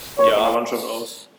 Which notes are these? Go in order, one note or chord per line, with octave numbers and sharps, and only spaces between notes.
C#5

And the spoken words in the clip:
Von ja. der Mannschaft aus.